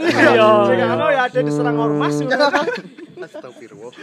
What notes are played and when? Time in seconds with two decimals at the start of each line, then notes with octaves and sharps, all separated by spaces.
0.11 A#2
1.36 D3